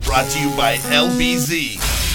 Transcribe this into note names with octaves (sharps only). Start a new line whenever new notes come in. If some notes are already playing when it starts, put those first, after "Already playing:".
C#3 C#4
B3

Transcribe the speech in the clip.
Brought to you by LBZ.